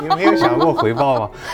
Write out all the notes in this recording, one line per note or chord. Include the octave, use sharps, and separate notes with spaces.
E4
C#5
F4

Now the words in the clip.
你没有想过回报吗？